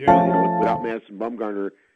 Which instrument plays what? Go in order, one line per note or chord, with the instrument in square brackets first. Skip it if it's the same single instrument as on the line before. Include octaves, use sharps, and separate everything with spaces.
[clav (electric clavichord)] F3 A3 C#4 [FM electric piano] F5 [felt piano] A5